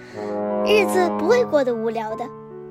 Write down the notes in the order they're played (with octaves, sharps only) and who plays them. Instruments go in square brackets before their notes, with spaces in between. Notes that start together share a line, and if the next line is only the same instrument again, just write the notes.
[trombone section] G#2